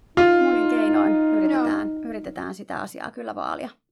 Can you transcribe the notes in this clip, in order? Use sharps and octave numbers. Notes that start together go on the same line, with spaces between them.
D#4 F4